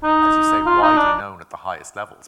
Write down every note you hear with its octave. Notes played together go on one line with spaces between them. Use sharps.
D#4
F4
D#4
D4